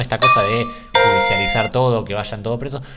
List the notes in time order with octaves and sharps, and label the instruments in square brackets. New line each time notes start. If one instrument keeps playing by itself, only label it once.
[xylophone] D#5 D6 D#7
[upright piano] A#4 [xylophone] C5 [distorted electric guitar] F5